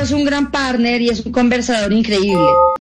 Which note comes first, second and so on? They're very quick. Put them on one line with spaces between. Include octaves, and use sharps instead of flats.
A5 C5 D#6